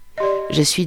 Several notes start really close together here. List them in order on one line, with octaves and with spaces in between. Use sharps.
D#5 G4 D5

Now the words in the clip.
Je suis